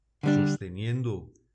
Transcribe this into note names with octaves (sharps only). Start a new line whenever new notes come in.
D3 G3 D4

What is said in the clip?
sosteniendo